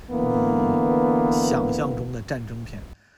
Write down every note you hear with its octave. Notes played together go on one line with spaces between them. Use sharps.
D3 E3 A#3 B3